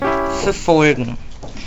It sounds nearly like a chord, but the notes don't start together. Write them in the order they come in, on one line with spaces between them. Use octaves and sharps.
C#4 G4 E4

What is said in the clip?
verfolgen.